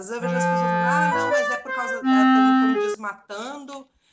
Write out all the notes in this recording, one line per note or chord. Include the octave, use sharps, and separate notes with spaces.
F3
A2 A3 B4 B5
D5
C5
C4
G#4